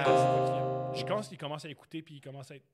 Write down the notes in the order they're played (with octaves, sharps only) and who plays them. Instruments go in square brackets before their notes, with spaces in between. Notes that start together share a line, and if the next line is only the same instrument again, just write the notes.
[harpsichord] D#2 C3